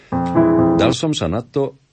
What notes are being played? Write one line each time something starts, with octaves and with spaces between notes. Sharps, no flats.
F2
E3 G#3 E4
F2